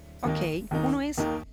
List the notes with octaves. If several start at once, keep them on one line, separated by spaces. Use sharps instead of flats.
D#2 D#3 A#3 D#4
D#2 D#3 A#3 D#4
D#2 D#3 A#3 D#4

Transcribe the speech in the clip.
Ok, uno es